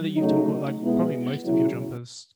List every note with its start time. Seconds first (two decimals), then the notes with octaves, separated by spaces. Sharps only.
0.16 C#3 F#3 A3 D#4
0.81 B2 G#3 B3 E4
1.44 C#3 F#3 C#4 E4